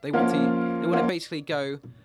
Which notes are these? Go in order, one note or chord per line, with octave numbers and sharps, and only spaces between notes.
F3 A#3 C#4 F4
F3 A#3 C#4 F4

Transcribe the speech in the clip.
They want to, they want to basically go,